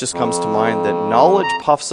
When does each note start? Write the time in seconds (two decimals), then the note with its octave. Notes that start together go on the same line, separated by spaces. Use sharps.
0.13 F2
1.43 A#5